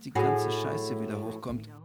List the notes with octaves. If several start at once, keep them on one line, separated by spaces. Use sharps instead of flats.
A2 F#4 G#4